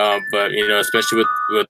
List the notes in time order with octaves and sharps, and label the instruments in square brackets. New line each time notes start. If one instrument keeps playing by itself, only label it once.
[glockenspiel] A6
F#6
D6
D#6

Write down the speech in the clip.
um, but you know, especially with with